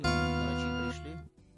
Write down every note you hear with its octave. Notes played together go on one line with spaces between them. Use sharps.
D#2 B3 F4 C#6 F6